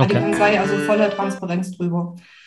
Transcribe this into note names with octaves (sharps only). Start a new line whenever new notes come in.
E4
C#2
G3
D3
D5
C4